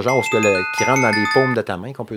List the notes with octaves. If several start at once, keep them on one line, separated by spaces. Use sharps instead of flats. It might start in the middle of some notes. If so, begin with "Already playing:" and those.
A5 C7
E7
D#6
D#7
F#6
A5 C7
C#7
A5
A6
D#6
A6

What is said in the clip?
genre, où ce que le- qui rentrent dans les paumes de ta main, qu'on peut